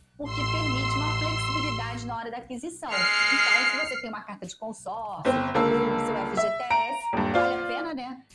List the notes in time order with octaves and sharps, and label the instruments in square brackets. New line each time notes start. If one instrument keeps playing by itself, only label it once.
[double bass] A1 [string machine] C6 E6
[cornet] G#3 [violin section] F6 C7 C#7
[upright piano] G1 C4
C#2 D3 A#3 A5 E6
E5
A#5 D7
D#1 G2
F4 C5 D5 F5